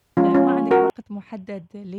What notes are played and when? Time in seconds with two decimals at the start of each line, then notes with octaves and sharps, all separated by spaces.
0.17 F3 G#3 C#4 F4
0.35 C#4 F4
0.71 F#4 A#4